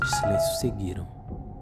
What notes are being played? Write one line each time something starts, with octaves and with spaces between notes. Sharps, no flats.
F6
G#5
E5
E5